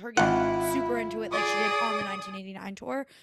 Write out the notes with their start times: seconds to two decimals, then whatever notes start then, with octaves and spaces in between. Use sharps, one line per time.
0.17 G#1 E4 F4 F#5
1.32 G#4 D5 D#6